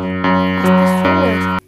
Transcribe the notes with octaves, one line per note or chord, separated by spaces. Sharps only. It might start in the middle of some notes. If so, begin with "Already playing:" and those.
Already playing: F#2
F#2
F#3
F#2